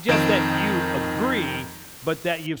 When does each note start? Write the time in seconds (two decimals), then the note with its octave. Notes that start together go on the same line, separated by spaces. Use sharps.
0.08 F2 D#3 D#4 D7 E7